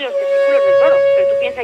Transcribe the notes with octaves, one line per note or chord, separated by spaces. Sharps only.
C#5